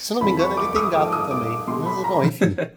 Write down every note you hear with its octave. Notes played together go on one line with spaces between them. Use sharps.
E2 C3 F3 B5
C#6
D6
D#6
G#2 F3 A3 D6
D#6
D6
B2 G3 C6
B5
A#5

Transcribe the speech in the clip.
Se eu não me engano, ele tem gato também. Mas, bom, enfim.